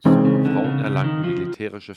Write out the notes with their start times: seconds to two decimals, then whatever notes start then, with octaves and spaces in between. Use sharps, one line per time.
0.05 C3 E3 G#3 C4 D#4
0.25 C#3
0.45 D3
0.64 C#3
0.84 C#3
1.04 D#3
1.24 F3